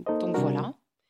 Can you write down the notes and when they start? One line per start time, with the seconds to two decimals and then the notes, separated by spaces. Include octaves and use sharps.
0.06 A#3 D#4 A4 C5 D#5
0.34 C3 G3 D4 F#4 A#4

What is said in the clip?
donc voilà.